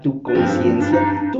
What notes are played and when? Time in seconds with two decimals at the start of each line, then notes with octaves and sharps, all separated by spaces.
0.27 D4
0.35 G2 F3 C4
0.80 G2 D4
0.92 D#4
1.03 D4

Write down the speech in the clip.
tu conciencia, tú